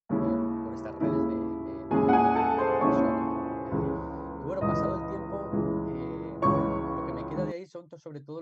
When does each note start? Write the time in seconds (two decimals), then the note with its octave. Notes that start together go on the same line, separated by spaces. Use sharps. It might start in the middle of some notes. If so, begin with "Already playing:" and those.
0.09 D#2 C#3 G#3 C#4 E4
1.01 D#2 C#3 G#3 C#4 E4
1.90 D#2 C#3 G#3 C#4 E4 G#4 G#5
2.09 F#5
2.13 G#4 G#5
2.35 A4 A5
2.58 C5 C6
2.80 D#2 C#3 G#3 C#4 E4 C#5 C#6
3.71 C#2 C#3 E3 G#3
4.61 C#2 C#3 E3 G#3 D#5 D#6
5.52 C#2 C#3 E3 G#3
6.42 C#2 C#3 E3 G#3 C#5 C#6
7.34 D#3 G#3